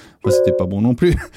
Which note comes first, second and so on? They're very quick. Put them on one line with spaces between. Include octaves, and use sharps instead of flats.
F#4 C5 D5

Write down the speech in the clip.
Enfin, c'était pas bon non plus.